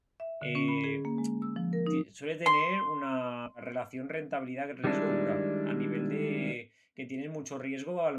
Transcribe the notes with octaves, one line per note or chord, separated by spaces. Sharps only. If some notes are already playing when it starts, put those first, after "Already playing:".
E5
D3
C#4
B5
G#4
A#3
G#3
E6
F3
A#4
D#4
C6
D#3 G3 G#3 A#3 D4 E4